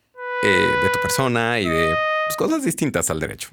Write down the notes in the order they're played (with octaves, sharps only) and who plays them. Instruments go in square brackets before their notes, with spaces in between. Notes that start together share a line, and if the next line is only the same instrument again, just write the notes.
[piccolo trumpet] B4
D#5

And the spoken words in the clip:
eh, de tu persona y de pues, cosas distintas al derecho.